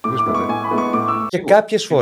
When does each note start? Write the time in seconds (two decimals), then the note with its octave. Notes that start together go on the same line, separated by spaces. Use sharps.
0.04 A2 D6
0.19 D6
0.26 G#3 B3 E4
0.35 C#6
0.49 A2 G#5
0.64 B5
0.71 G#3 B3 E4
0.78 C#6
0.93 A2 D6
1.08 E6